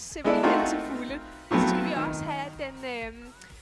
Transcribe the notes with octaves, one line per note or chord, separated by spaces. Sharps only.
G#3 B3 E4 A4 D5
A3 C4 D#4 F4 F#4 A#4
F3 F#3 A3 B3 C4
D#3